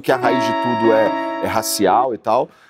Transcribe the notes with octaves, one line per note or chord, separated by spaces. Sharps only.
F#4
C#4 E4 A#5
C#4
D#4
C#4 E4
D#4 F#4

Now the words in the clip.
que a raiz de tudo é, é racial e tal,